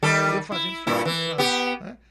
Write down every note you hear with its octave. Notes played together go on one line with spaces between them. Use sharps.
D#3 G3 A4
E4
G2 A#2 E4
E3
B3 G4